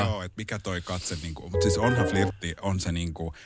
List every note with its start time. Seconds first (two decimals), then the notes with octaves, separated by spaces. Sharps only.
1.54 F2 G#4 B4
1.83 G4 F#5 A#5 D#6 G6
1.97 C#4 D4 A#4 C5 D#5 F#5
2.15 C#4 A4 A#4 G5